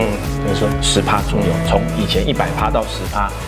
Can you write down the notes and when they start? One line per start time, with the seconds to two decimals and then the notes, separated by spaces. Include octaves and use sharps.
0.21 C#3
1.28 E3
2.33 D3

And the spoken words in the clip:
嗯，没错，十趴左右。从以前一百趴到十趴，